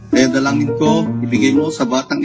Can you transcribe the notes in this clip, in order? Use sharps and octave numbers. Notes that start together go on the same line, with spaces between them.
E4
A#2
A#4
A3
A#2
G#2
A#4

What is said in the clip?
Kaya dalangin ko, ibigay mo sa batang